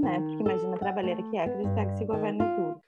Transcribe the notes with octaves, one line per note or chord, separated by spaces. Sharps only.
D#3
A4
F#5
A3
B3
G2
D#3
F4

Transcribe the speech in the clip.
né? Porque imagina a trabalheira que é acreditar que se governa tudo.